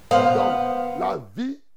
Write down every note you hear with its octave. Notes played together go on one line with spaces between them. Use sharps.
B3 C5 F5